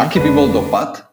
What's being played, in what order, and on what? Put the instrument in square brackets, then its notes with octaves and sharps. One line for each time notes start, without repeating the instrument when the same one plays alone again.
[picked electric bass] F1 G#2 D3 [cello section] G#3 D4 [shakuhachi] C#4 [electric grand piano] B4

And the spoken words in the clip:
Aký by bol dopad?